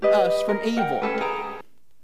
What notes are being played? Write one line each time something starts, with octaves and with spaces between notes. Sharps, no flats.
G4 B4 D#5
A#4
A#4 F#5 G5
C#4 D#4 A4 B4
G#4 G5 A#5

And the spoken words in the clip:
us from evil.